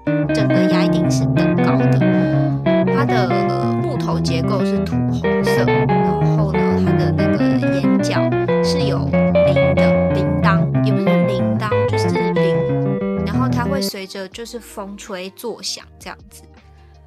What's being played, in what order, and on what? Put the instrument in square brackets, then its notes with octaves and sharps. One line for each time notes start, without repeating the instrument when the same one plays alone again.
[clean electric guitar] D#3 D4
D2
D#4
C3
D#4
F#3
F3
D2
C3
D2
F3 D#4
C2 B3
C3
B3
C2
F#3 D#4
C#2
C#3
C#2
F#3 E4
C2
A#4
B2
C2 F#4
G3 F4
C2
A#2
C2
E3
E2
C3
G3
G3
E2
B2
E2
G3 A#4
C#2
A#4
B2
A4
C#2
F#3 G#4
D#2
D#3
D#2
F#3 A4
F#2
D#3 F4
F#2
G3 D#4
C#2 C4
B2
C#2 C#4
G3 C4
B1 D4
B2 E4
B1 F4
F3 B4
F2
C#3
F2
F3 C#5
F2
D5
C#3
C#5
F2
F3 C#5
F2
D3
F2
E3
C#2
C3
G3
F3 C5
B1
A2
B1
G#2 B4
G#2
A4
F3
F3 A4
E3 B4
C#2
C#3
G3
G3
E2
B2
E2
G3